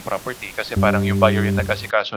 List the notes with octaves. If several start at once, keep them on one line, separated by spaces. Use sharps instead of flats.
G2